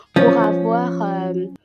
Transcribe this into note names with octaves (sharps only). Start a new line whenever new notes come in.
F3 C#4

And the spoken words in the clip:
pour avoir euh,